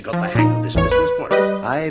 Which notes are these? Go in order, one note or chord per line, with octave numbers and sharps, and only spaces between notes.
F3
A#2 D#4
A1 E2 C#5
B4
G3 B4 D#5